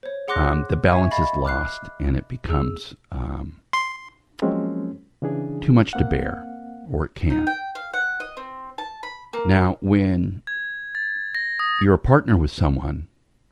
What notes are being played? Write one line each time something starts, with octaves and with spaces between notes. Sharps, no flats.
C5 C#5
G#4 F#5 C6 D6 F#6 A#6
E5 G#5 C#6 G#6
D#5 F5 B5 C#6 A6
D6 F6 F#6 C7
G#4 E6
C6
F3 F#3 G#3 A#3 C4 C#4
C#3 E3 D4 G#4
A#3 C4 F5 F#5
D#4
G5
F5
F#5
D#5
C4
A5
B5
A#3
G#6
A6
A#6
D#6